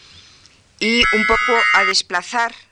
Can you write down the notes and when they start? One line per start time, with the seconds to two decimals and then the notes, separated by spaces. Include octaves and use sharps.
0.82 C7 C#7
1.03 E6 F#6 G#6 B6
1.33 D#6 F#6
1.55 A#6 C7 F7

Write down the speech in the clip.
y un poco a desplazar